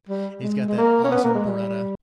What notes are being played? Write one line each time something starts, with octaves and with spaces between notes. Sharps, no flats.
G3
G#3
G#3
A#3
C#4
B3
A#3
G#3
G3